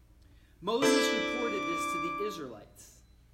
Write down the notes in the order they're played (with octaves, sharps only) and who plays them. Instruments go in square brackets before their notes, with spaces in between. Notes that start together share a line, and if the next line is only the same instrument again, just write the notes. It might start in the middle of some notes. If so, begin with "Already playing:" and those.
[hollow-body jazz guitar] C4 [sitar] D4 E4 [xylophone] A4 [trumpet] D6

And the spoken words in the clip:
Moses reported this to the Israelites,